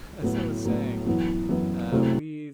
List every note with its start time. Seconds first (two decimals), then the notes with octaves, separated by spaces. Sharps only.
0.22 A2 F#3 B3 E4
0.65 A2 F#3 B3 E4
1.06 F#2 E3 B3 E4
1.49 F#2 E3 B3 E4
1.92 C3 F#3 A3 C4 E4